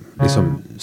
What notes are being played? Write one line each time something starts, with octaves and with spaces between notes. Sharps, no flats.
C#3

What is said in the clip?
liksom